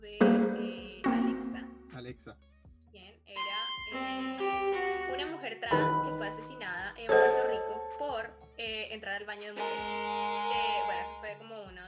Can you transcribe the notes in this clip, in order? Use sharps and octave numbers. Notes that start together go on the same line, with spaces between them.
G3 A#3 F#4 G#4 B4 C5
A#3 C4 F#4
C6
C4
G4
F#4
D#3 B4 B5
A4 C5 C#5 D#5 F#5
G#3 A#4